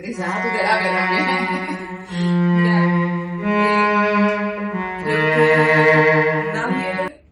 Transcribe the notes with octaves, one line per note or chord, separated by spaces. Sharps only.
F#3
F3
G#3
F#3
D#3
F#3